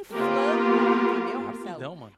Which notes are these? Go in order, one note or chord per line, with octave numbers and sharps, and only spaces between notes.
A#3 B3 F4 G4 A#4